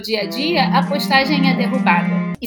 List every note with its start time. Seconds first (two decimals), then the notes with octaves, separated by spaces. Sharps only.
0.19 E3 G3
0.53 F3 G#3
0.87 G3 A#3
1.21 F3 G#3
1.55 G3 A#3
1.89 F3 G#3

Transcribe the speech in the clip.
dia a dia, a postagem é derrubada. E